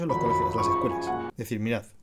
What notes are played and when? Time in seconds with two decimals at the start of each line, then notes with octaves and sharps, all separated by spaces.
0.09 F2 D#3 F#3 B5
0.26 B5
0.42 B5
0.58 F#2 F3 G#3 C#6
0.75 B5
0.91 G#5
1.07 A#2 G#3 F#5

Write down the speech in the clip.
en los colegios, en las escuelas. Es decir, mirad,